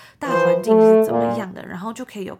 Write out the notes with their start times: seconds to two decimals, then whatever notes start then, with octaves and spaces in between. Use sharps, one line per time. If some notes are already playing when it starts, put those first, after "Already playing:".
0.27 E3 F3 C5
0.66 A3
1.08 A#2